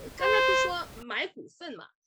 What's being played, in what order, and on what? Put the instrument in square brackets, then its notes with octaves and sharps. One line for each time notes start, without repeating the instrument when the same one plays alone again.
[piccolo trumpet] C5